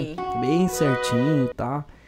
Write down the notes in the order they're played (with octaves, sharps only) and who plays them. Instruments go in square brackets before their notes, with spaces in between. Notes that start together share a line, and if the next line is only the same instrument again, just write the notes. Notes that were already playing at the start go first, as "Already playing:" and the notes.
[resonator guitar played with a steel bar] F#4
[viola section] B4 D#5